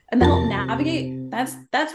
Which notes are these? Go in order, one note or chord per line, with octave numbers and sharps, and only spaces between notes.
F2 C3 A#4 A5